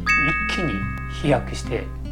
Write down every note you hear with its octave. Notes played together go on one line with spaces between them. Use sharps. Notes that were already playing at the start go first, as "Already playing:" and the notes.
D#6 G#6 A#6 C#7 E7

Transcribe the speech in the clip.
一気に飛躍して